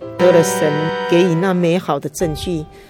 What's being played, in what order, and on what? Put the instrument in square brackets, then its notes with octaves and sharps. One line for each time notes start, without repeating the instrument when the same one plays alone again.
[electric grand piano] F#3 G3 [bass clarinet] B4 [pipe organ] F#5 A#5 G6